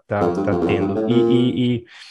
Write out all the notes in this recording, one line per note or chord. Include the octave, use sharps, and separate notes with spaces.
F2
G2
F2
E2
F2
G2
A2
A#2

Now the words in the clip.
tá, tá tendo. E, e, e